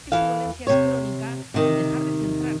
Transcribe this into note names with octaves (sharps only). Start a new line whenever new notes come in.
E3 A4 F5
C3 C#5
C3 D#3 D#4